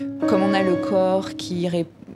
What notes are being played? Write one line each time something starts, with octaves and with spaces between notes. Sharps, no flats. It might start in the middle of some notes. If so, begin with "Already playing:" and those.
Already playing: C#4
D#4 C#5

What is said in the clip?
comme on a le corps qui répond